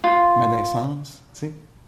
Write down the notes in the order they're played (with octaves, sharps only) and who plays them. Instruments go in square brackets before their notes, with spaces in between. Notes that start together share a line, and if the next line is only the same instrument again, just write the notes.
[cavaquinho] F4